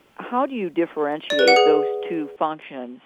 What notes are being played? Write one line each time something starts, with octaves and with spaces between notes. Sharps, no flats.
D5
B4
F#5
G#4